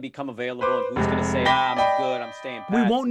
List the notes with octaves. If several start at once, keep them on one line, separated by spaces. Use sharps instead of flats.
B4 C5 D6
F1 C3 G#3
G5 B5 D6 A#6 B6 G7
D5 D#5 G5 B5